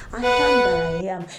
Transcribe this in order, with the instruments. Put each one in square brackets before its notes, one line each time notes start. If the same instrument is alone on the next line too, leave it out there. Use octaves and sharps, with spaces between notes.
[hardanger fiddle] B4 F#5